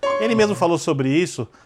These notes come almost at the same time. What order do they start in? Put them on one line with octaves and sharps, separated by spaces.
C#5 C6 C#6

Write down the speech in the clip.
Ele mesmo falou sobre isso.